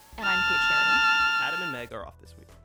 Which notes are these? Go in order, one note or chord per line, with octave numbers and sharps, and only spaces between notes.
A5 F6